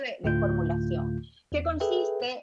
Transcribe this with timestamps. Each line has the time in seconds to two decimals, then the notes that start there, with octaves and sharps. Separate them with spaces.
0.24 D2 A2 D3 A3 F4 G6
1.52 E2
1.80 G#4 A4 B4 E5 G5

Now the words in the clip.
de formulación que consiste